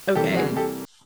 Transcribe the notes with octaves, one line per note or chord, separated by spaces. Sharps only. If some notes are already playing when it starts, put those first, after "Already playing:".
C3 E3 G3 A#3 G4 A4
F#4 G#4
G4 A4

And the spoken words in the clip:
Okay. Mm.